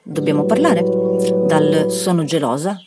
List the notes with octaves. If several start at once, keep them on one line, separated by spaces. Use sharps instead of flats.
A2 F#3 G3 B4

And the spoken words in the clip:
dobbiamo parlare, dal sono gelosa